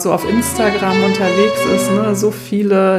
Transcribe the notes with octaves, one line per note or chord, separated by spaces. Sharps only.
E2 C#3 F#3 E4
F#4
A2 G3 A4
C#5
B2 G3 C#5